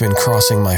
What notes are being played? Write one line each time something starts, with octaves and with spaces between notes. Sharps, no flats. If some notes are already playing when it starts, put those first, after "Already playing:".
B4